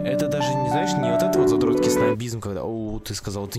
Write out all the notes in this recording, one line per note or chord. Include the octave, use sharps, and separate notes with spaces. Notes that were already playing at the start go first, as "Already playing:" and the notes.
Already playing: D3 F#3 D4 D5
D3
D3 A5
D4
F#5
F#3
E5
D3
D4 F#4
B3
A4
B4
F#3 A4
B4